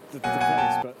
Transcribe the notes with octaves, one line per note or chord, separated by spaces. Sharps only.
B2 F#3 A#3 F#5 G#5
F#5 G#5
G5 A5